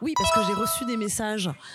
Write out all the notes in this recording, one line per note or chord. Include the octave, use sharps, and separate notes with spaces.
B5
E5
E6